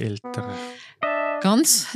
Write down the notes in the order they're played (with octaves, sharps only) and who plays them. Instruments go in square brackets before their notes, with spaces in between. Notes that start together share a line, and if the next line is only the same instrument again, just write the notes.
[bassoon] B3
[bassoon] D4 [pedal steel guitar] D#5 A5 [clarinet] E5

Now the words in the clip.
Eltern? Ganz